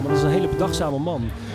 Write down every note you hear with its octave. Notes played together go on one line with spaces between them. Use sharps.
D3 G4
D3
E3